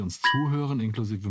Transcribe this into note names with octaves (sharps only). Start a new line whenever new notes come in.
B5 G#6 A#6 F#7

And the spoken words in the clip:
uns zuhören, inklusive